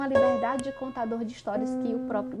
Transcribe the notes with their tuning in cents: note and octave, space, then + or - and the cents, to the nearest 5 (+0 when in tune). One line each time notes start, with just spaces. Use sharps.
C#5 -25
C4 -35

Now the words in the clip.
a liberdade de contador de histórias que o próprio